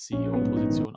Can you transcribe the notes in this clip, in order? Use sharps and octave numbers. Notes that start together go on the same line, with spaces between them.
A#1 C#4
B3
G#2
D#4
D#3